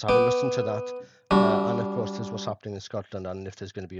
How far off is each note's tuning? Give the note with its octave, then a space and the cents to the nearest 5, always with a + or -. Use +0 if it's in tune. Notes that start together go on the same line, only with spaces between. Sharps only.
B3 +5 G5 +0 D6 +0
G3 +0 D4 -40 F#4 -10